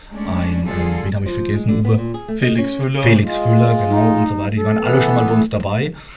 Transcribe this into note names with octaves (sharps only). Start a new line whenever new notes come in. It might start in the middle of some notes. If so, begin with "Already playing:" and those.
G#3 A3 C#4 D4
D3 G3 F4 G#4 A4
F3
G#3
D3
B3
A#2
G#4
A3
D#5
C#4
G#3 F4
D#4
A4
E3 B3